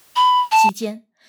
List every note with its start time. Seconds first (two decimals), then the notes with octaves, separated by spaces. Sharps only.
0.16 B5
0.52 A5